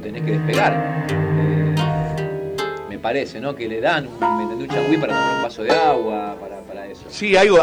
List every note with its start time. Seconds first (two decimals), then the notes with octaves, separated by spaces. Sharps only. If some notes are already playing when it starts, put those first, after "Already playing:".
0.11 D3 D#3
0.53 C4 D5 F5
1.09 G2
1.77 D#4 F4 F#4
2.17 G3
2.58 G#4 A4 C5
4.22 F4 A#5 B5
4.70 F2 D3 G#4
5.10 C#3 G#3 A#4
5.70 A4 B4